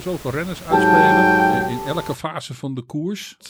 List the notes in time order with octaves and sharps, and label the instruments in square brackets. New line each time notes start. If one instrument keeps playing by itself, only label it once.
[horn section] G#2 F#3 G5 [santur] G4 A4 A5